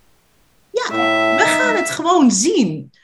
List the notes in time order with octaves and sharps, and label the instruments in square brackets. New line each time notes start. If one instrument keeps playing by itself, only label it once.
[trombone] A2 [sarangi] E5
[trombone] D#4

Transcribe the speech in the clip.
ja, we gaan het gewoon zien.